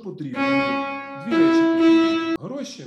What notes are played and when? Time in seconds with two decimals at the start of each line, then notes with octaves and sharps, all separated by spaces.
0.35 C#4
1.31 E4
1.78 E4